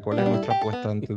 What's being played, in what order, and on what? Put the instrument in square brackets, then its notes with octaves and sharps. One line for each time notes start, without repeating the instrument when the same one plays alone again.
[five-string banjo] D4
[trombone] G3 [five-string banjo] B3
[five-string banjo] D4
E4
A4
G4
A4
B3